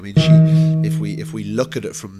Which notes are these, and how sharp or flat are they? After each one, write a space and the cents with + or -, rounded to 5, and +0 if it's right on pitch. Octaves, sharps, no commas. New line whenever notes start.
D#3 +35